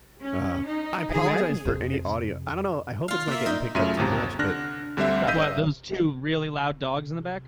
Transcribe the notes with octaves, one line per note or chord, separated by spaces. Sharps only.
C#4
D#4
G#4
F2 C3
F4 F5
A#3 E5
D#4
F#2 C#3 A3 F4 E5 D#7
G1 D#2 C3 A#5
D3 D4 F6 F#6 A#6
D2 D3 G3 C4 C5 E5
D#5 F5 E6 G6 B6 D#7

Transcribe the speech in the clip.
uh, I apologize imagine for any audio. I don't know. I hope it's not getting picked up too much, but it's not what those two really loud dogs in the back?